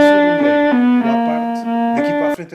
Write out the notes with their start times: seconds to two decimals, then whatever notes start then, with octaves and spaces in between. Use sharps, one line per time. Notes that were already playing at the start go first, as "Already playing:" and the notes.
Already playing: D4
0.42 D4
0.72 B3
1.03 A#3
1.65 A#3
1.97 D4